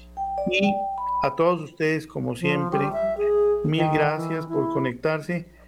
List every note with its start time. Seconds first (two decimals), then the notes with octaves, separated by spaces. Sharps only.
0.17 G5
0.38 D5
0.64 G5
0.98 B5
2.41 F3
2.72 G3
2.93 E5
3.17 G#4
3.76 D#3
4.15 E3
4.49 E4